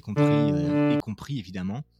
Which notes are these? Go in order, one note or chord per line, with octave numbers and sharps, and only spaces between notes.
D3
D3